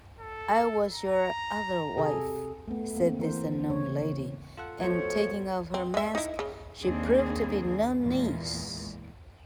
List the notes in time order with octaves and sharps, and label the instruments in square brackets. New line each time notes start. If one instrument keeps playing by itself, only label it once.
[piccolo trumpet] A4
A#5
[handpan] C3 G#4 A4
A3 B3
A#3 C4
E3 A#4 C5
C#3 C#5
[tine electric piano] F4 A4 F#5
[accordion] F3 A3 [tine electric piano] B3 F#4 C5 [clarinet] C#5
[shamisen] C4
G#3 E5
D#4 E4
C#3
[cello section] D#2 A#3 C4 D4 G#4
E2 A#2 G#3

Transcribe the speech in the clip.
I was your other wife, said this unknown lady. And taking off her mask, she proved to be no niece